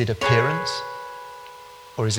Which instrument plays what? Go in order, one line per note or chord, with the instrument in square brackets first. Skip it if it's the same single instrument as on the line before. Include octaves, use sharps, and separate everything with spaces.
[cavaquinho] G#4 A4 B4 C#5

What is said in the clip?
it appearance or is